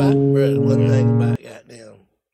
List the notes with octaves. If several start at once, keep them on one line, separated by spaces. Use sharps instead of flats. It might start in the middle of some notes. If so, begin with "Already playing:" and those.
Already playing: C#3
A#2